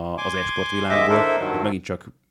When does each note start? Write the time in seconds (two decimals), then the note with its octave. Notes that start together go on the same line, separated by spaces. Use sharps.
0.18 G#5 C6 D6
0.89 D#2 G#2 G#3 D#5 E5 D6
1.09 D4 E4 A4 A#4 C5 E5
1.39 G2 D#3 F#3